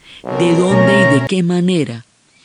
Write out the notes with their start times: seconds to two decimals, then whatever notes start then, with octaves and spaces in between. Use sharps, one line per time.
0.24 B1 C4 A#4
0.71 B2 A3 C#4 A#5